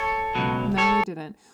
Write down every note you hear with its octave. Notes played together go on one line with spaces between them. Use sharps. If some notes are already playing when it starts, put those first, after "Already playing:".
Already playing: A4 C#5
C#2 B2 F#3
A4 C#5